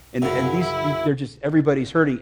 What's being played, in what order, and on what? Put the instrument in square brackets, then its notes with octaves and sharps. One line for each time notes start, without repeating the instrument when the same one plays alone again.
[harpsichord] F#2 C#3 F#3 [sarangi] E4
[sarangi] E4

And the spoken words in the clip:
And, and these, they're just, everybody's hurting.